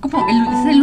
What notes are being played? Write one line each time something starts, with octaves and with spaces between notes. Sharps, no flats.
B5
F#3 A5
B3 A5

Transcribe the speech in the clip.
como, el, es el